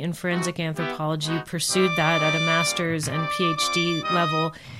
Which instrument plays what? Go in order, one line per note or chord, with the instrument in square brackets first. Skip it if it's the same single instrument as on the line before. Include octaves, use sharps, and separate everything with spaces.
[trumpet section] A3 C4 D#4 F#4
B3 E4 G4
G#3 B3 D#4 F#4
G3 C4 E4 G4 D5 D6
A3 C4 D#4 G4
G3 A#3 C#4 F4
C4 D#4 G4 D5 D6
C4 F4 D5 D6
G3 A#3 D4 D#5 D#6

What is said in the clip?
in forensic anthropology. You pursued that at a master's and PhD level.